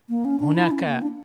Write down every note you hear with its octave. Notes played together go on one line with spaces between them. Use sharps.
A#3
C#4
D4
E4
C#4
A#3
D4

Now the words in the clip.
هناك